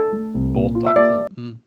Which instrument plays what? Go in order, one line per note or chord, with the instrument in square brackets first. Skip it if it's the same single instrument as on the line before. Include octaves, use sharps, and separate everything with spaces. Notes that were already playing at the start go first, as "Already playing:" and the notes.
Already playing: [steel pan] A4
[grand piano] A3
C2
A#2
F4
[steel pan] E5
[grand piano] A#3 [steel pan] D5